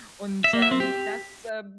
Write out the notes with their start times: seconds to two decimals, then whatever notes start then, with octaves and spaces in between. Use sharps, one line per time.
0.44 E5
0.53 A#3
0.62 E5
0.71 C4
0.80 G4